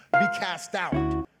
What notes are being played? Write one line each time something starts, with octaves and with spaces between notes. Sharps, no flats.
F5
D2 C#4 E4 F#4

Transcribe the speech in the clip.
be cast out,